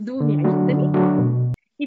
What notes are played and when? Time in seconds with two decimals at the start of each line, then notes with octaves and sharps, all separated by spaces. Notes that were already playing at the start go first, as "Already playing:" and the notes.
0.20 D3
0.44 F#3 A3 D4 F#4
0.69 D3
0.94 F#3 A3 D4 F#4
1.19 B2